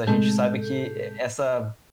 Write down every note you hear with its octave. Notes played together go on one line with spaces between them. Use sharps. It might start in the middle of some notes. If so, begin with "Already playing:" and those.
A2 C3 G#3 A4 G6